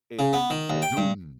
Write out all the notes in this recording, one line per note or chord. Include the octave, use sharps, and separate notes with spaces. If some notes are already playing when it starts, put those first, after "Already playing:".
C#3
B3
D#3
D#2
G5
G2